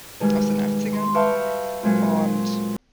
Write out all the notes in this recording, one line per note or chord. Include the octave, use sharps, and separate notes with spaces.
G#2 B2 D#3 G3 G#3
C6
B4 E5 F5 G5 A5 C#6
A#2 F#3 G#3 C4 F4